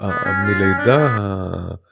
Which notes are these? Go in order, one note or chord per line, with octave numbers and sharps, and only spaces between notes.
B3
C#4
F4
C#4
D4
C#4
B3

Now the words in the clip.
מלידה